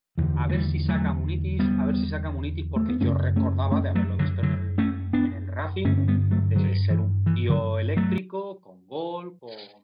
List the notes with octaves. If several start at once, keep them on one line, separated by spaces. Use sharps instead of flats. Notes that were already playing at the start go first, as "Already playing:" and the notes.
E2 D3 E3
A3
E3 G3
F#3 A3
G3 B3
A3
B3
F#2 C#3 A3 C#4
A3 C#4
A3 C#4
F#3 A3
D3 F#3
D3 F#3
A3 C#4
B3 D4
G2 D3 A3 C#4
C#4
G3 B3
F#3 A3
D3 F#3
E3
E3
D3 F#3
F#3 A3